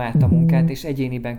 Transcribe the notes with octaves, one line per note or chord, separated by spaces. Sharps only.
D3
B2
F2
E3